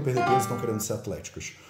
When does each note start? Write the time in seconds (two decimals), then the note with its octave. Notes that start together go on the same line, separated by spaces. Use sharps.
0.17 F4
0.26 G3 G4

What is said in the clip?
perder peso, estão querendo ser atléticas.